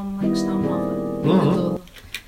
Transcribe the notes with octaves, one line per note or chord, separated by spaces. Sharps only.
D#3 G3 B3 E4 G4 D#5
A#2 D#3 C4 G#4 D5
G3 C4 D#4 F4 G#4 A4
C3 F3